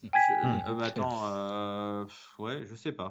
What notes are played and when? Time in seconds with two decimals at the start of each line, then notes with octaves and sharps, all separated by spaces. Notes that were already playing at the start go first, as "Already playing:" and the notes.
0.13 G5 G#5 G#6 B6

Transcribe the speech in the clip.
Je, Hmm. euh, mais attends, euh, ouais, je sais pas.